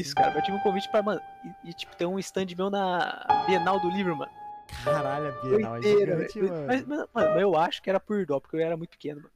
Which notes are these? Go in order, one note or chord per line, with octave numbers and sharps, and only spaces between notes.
G5
G#5
D5
D#5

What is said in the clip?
isso, cara. Mas eu tive um convite pra, mano, e, e, tipo, ter um stand meu na Bienal do Livro, mano. Caralho, a Bienal é Doideira, gigante, velho. mano. Mas, mano, eu acho que era por dó, porque eu era muito pequeno, mano.